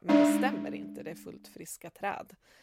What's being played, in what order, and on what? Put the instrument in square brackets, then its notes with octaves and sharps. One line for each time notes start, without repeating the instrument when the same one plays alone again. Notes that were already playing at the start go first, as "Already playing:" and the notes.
[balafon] G#3 D4 D#4 D5 E5